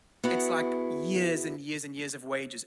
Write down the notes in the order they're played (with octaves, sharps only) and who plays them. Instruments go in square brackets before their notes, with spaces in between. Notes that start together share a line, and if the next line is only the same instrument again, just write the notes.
[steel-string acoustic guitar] B3 E4 F#4 G#4